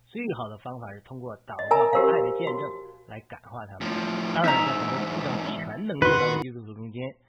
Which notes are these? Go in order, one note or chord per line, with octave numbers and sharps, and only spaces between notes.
D#5
A#4 E5 G#5 A#5
F#4 G4 A#4 C5 F5
F#4
A2 F3
E2 G#2 D#4 E5 A#5
D#3 F#4 B4 C6